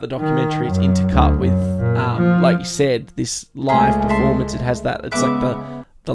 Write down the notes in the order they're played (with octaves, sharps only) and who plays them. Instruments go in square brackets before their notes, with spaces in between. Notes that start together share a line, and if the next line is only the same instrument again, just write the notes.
[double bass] D#3
F#2
D2
F#2
A#2
F3
[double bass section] C#2 G#3 A3 [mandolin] C#4 G#4
[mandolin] E5 A5 C6
[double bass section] C#3 G#3 B3 [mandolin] B4 E5 D6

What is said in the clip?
the documentary, it's intercut with, um, like you said, this live performance. It has that. It's like the the